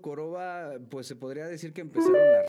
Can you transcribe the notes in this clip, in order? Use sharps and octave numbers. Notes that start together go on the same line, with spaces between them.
E4
F#4
D5